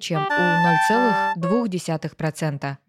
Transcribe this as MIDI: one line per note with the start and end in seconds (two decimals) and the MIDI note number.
0.15 0.27 67
0.30 0.55 62
0.30 1.32 81
0.65 0.87 79
0.94 1.28 55
1.42 1.59 73